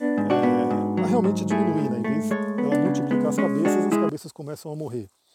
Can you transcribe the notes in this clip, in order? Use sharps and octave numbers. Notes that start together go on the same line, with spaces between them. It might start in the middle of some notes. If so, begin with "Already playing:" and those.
Already playing: B3 D4
G#2
D4 F#4
B3
G#2
F#3
G#2
A3 E4 G#4
G#2
A3
G#3 A4 C#5
B3
B3 D4
C#3
G#3 B3
G#3 C#4
G#3 D4 F#4
G#3 E4 G#4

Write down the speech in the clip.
É, a realmente diminuir, né? em vez dela multiplicar as cabeças, as cabeças começam a morrer.